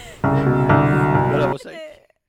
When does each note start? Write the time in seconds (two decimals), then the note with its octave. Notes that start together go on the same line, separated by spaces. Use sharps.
0.24 C2 C#3
0.46 B2
0.69 C2 D3
0.92 F#3
1.15 C2